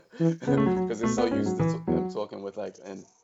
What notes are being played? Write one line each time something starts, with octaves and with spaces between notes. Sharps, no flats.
E3
C#3 B3
A3
F#3
F#3
B2 A3
B3
G#2 C#4
F#3
E3
E2 F#3